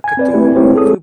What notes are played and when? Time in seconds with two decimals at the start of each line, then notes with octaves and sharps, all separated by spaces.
0.04 G#5 G#6
0.17 C4 B4 D5
0.34 A3 C4 E4 G4 B4
0.55 G#3 C4 E4 G4 C5 C#5
0.75 G#4 A4 D#6